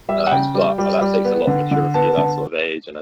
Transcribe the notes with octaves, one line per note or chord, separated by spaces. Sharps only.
G3 E5
F#5
C#3 G5
G3
G3
G3
B3
D3
D3
B3 A5
D3 A5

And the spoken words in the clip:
Um, but that takes a lot of maturity at that sort of age, and I